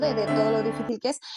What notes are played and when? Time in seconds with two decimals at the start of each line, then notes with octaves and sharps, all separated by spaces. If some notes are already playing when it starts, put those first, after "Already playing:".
Already playing: D2 D3 A3 C4 D5
0.27 D2 D3 A3 C4 E5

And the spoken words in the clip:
De, de todo lo difícil que es,